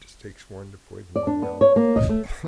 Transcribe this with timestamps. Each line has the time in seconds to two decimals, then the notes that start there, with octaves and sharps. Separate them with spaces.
1.16 D5
1.27 D4
1.42 B3
1.61 C#5
1.76 A#3
1.96 D#5
2.09 A3